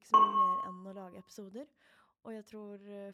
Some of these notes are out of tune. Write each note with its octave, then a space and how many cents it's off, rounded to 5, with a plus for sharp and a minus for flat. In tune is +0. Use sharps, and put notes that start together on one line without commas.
C#6 -35